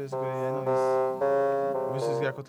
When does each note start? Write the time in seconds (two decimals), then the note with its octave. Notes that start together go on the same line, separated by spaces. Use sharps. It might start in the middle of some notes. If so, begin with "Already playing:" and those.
0.12 C3
0.66 C3
1.21 C#3
1.74 C3
2.01 A#2